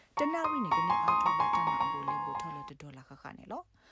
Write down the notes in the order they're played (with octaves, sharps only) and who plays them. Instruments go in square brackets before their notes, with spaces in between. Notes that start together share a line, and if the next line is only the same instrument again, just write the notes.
[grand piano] A#5 C#6
C6 D#6
A#5 C#6
G#5 C6
C6 D#6
A#5 C#6
G#5 C6
A#5 C#6
A#5 C#6
A#5 C#6
G#5 C6
G#5 C6